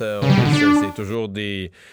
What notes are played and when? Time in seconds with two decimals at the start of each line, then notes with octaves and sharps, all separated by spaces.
0.22 C#3
0.30 G3
0.38 B2
0.45 D3
0.53 D4